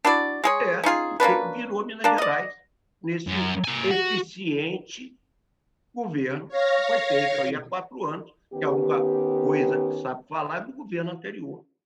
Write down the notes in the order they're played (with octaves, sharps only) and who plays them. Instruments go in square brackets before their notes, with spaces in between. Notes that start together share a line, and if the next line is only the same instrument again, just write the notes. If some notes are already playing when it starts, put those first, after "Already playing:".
[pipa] D4 E4 F#4 D5
G#3 G#4 C#5
C#4 D#4 F4 G#4
A#3 C#4 D4 B4
A#3 D4
D5 D#5
[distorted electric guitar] F#2
A#3 G#5
F#4 F#5
[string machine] C#5 F5 A#6
[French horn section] D#3 B3 C#4 G4